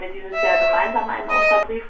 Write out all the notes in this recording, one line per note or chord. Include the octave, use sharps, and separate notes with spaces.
E5
D#5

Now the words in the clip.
wir dieses Jahr gemeinsam einen Osterbrief